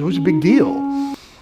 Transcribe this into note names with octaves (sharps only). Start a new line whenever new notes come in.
C#4
D#4
D#4
C#4